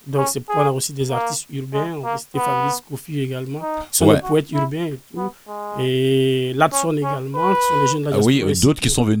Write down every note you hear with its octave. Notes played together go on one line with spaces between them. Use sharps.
C#4
G#4
A#3
G#3
A#3
B3
D#4
F#4
E4
B3
G#3
C#4
C#4
B4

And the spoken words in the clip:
Donc c'est pourquoi on a aussi des artistes urbains. On peut citer Fabrice Kofi également, qui sont des poètes urbains et tout et Latson également, qui sont les jeunes de la ah Oui, d'autres qui sont venus